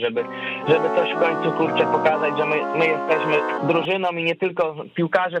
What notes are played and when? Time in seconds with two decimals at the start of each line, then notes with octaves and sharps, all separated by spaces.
0.14 B2 G3 C4
0.63 A3 C#4 F#4 A4
1.12 E3 A3 D4 F#4
1.61 B2 F#3 A#3 D#4
2.11 G#3 B3 D4
2.59 G#3 C#4 F4
3.08 B3 D#4 F#4 A4 C5
3.57 D#3 F#3 A#3 C#4